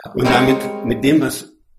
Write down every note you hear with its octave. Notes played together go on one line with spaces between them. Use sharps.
G3 G#3 C4 A#4 C#5